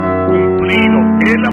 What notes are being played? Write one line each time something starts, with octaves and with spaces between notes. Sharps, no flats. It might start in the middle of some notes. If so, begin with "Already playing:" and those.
Already playing: F#2 D#3 E5
F#3
A3
D#3